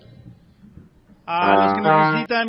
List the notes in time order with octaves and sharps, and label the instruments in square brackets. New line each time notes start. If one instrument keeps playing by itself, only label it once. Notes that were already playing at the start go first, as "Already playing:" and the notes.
[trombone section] G2
D#3